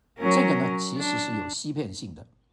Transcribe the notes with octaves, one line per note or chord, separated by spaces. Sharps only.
F#3 C#4 A#4
D4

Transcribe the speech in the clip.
这个呢，其实是有欺骗性的，